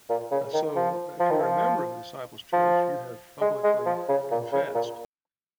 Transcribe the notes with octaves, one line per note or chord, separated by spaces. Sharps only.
A#2
C#3
D#3
F3
F3
D#3
F3
F3
G#3
G#3
F3
C#3
A#2
C#3
A#2